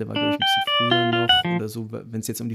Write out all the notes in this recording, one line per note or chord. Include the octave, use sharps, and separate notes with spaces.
D4
G5
D5
F4
F4
F#5
F3